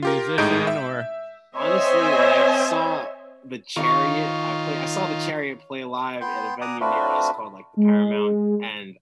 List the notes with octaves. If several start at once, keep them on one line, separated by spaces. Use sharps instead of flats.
F4 G4 A#4
G#1 A2 G#3 D#4 G6 D7
E5
C4 C5 C#5 D#5 E5 G#5
D#3 F4 C#5 F5 C#6
B3 G5 C6
D5 F#5 G#5 A#5 D6 D#6
A3 C4 D4 F4 F#4 B4
G#3